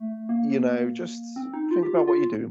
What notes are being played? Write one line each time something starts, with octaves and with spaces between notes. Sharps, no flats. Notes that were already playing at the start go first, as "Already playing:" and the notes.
Already playing: A3
A#3
C4
D#4
F4
G4
F4
F4